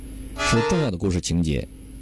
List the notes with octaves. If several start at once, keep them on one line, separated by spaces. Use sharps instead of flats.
D4 G#4 E5
D3 A#4 A5
F3